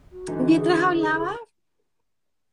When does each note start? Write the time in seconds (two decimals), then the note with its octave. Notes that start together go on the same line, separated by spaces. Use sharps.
0.12 F#4
0.28 D3 E3 D#4
0.55 G#4